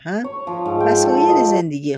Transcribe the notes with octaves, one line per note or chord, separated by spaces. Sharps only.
C#5
F3
G#2
G5
A4
D#5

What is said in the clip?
هم وسایل زندگی